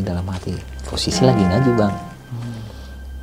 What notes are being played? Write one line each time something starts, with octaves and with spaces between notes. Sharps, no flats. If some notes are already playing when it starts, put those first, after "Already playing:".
E3 F#3 F4 G#4 D#5 G5